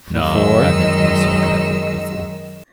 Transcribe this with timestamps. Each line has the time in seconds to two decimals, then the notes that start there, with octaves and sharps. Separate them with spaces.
0.17 F#2 D#3 G#3 D#5 E6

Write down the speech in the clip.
for No, four? I've never been so excited to look like a fool.